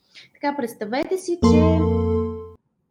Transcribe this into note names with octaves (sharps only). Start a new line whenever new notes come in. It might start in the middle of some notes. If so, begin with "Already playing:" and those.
F2 A#3 A4 C6